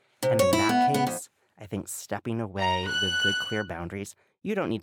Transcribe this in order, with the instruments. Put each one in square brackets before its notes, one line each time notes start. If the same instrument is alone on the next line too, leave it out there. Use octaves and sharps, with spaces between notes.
[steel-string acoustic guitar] C3
C#5
E4
B3
B3
F2
[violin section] A#5
F#6